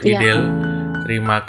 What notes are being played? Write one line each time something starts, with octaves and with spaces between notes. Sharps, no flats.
E6
E2 C#3 E3 A3 F#6
F#6
F#6
E6